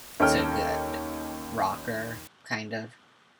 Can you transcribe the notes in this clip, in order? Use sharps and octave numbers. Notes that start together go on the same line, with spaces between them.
D#2 C#4 A4 G5 F6